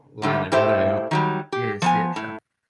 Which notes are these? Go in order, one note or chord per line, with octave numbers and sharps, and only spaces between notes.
G#2 D3 G3 A3
A2 G4 C5 E5
D#3 F#3 G3
G4
F3 B3 G#5
A2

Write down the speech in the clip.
lēna garā jau. Ies iekšā.